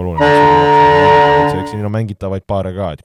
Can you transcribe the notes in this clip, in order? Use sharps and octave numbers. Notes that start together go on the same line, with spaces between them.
D3 A#5